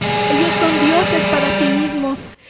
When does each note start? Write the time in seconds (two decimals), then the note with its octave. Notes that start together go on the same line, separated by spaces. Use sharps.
0.02 G3 G#4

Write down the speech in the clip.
Ellos son dioses para sí mismos.